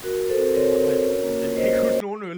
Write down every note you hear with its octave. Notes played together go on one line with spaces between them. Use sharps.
F#4 A#4
F#4
A4 C5
C4
C4 A#4 C#5
F#4
F#4
C#4
A#3
F4
A#3 C5 D#5
A#3